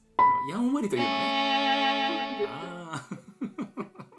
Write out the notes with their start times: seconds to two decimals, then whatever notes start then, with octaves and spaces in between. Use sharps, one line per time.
0.19 B5
0.95 A3 C#4